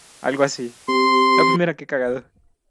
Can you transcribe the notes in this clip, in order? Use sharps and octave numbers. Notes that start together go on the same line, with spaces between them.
C4 G4 C6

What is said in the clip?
Algo así. Ah, pues mira qué cagado.